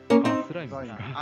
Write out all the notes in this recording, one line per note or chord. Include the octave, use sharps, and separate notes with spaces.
A#3 C#4
C4 D#4